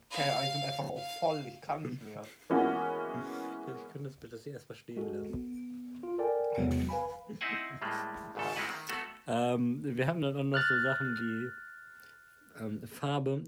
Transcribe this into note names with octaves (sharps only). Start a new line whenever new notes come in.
F5
F5
E3 G#3 A#3 B3 C#4 F#4
G#3 F#4 A4
B3
F4
A4 A#4 D5 G5 G#5
E2 C3 F#3 G#3 B3
B4 F5 G#5 B5
C4 D#4 E4 C5 F#5 G#5
A2 G3 G#3 A#3
G#1 D2 G#2 C#3 A4
G3 G#3 C4 E4 B4 F#5
D#3
A3 B3 F#4 A4
F6 F#6 A6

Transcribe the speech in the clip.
Keine Ahnung, ich bin einfach auch voll. Ich kann nicht mehr. Ich kann das bitte erstmal stehen lassen. ähm, wir haben dann auch noch so Sachen wie ähm, Farbe.